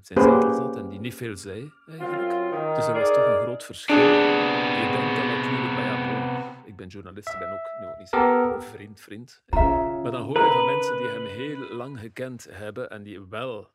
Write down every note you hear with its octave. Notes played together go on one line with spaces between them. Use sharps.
A#3 C#4 G4 G#4 B4 C5
F#2 C4 F4
D#3
D#4 G#4 A#4 D5
C3 B3 D4 G#4
E5
B3 G4 A4 A#4
C#3 F4 E5 A#5
D#4 A#4 B4 A#5